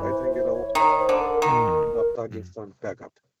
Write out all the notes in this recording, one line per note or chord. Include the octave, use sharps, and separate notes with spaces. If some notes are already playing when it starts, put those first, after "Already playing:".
Already playing: E3
C5
C5
C#5
D#3 C#5
C5
D3
A#4
D#3 A#4